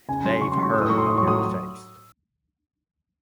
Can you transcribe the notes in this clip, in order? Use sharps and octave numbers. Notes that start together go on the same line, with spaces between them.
C#3 G#5
F#3 C6
C#3 C#6
C6
F#3
C#6
A2 E6
D#6
F#3 C#6
C6
A2 D#6
C#6
F#3 D#6